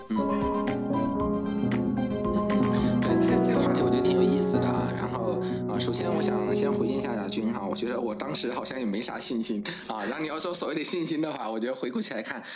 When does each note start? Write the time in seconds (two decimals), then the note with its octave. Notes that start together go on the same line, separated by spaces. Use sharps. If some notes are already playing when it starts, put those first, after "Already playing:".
0.18 G#3 C#4
0.43 G#3
0.67 B2
0.90 B2 C#4
1.15 G#3
1.38 G#3
1.63 B2
1.87 B2
2.11 G#3
2.36 G#3
2.60 B2
2.84 B2
3.08 F#3 E4
3.32 F#3 B3
3.56 B2 C#4
3.81 B2 F#4
4.05 F#3
4.18 G#4
4.29 F#3
4.53 B2
4.78 B2
5.02 F#3
5.27 F#3
5.50 B2
5.75 B2
5.98 G#3 F#4
6.23 G#3 F#4
6.47 B2 G#4
6.71 B2 G#4
6.96 G#3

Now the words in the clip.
嗯。这这个话题我觉得挺有意思的啊，然后啊，首先我想先回应一下亚军哈，我觉得我当时好像也没啥信心啊。然后你要说所谓的信心的话，我觉得回顾起来看